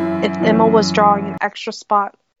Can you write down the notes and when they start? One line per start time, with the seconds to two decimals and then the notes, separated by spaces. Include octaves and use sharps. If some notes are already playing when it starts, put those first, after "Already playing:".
Already playing: F#2 E3 E4
0.40 F#2 E3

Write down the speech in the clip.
if Emma was drawing an extra spot